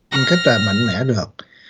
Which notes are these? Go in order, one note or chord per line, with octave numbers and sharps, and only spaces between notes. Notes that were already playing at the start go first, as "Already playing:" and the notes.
F6 A#6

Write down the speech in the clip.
một cách là mạnh mẽ được.